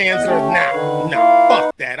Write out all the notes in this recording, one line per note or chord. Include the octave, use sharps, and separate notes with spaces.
E2 D#5 F#5
A3 C#4 G4
C#5 F5
D3 D#3 B4
A#3 E4 F4 F5
D#4 B4 F#5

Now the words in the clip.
answer is nah, nah, fuck that.